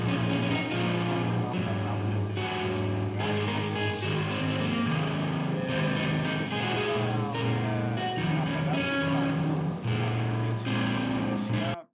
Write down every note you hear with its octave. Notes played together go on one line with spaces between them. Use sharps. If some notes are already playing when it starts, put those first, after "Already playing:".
Already playing: A#2 F3 G#3
C#4
C#4
C#4
D#4
A#2 F3 G#3 F4
G#2 F#3
G#2 F#3 F#4
G#2 D#3 G#3 G#4
G#4
A#4
G#4
G#2 D#3 G#3 F#4
C4
C4
A#3
C3 D#3 G#3
C3 D#3 G#3 C4
D#4
D#4
A#2 G#3 G#4
F#4
G#4
A#2 G#3 A#4
F#4
F2 D#3 F#3 D#4
C#4
C#4
F2 D#3 F#3
A#2 G#3
A#2 G#3 C4
A#2 G#3